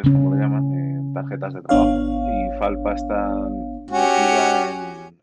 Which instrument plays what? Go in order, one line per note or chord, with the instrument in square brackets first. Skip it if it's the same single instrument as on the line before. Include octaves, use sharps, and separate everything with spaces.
[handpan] C#3 C#4
[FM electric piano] G#1 B3 D4 C#5 F5
[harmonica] C#4 F#4 G4